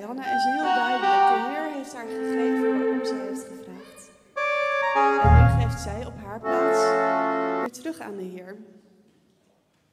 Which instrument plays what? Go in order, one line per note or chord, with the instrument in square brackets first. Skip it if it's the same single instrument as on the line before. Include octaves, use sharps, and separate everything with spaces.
[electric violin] G5
[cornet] F#4 [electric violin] F#5 A#5
[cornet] G4
[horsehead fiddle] C4 A4
[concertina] C#5 D5 D6
A#5
C#4 G#4 G#5
[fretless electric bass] D#1 [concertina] F5
[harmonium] F3 A3 C#4 F#4 A4